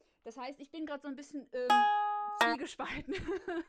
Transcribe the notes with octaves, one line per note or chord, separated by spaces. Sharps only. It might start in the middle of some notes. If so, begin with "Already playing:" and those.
G#4
A#3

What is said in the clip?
Das heißt, ich bin gerade so ein bisschen ähm, zwiegespalten.